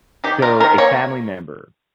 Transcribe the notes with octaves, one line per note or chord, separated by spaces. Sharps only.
D#3 G4
F4 A#4
D#3 A#4
A#3 C#5